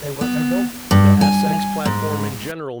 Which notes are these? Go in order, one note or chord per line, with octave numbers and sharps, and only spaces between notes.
B3
G2
G#5
G#2